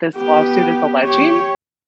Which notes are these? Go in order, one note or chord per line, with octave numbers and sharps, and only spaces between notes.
B3 G4
G4 C#5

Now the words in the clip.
this lawsuit is alleging?